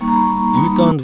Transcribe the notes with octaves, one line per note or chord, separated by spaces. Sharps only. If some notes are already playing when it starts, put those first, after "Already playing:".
G3 A#3 D#4 C#6
A#5
B5
C#6
B5
G3 A#3 D#4 B5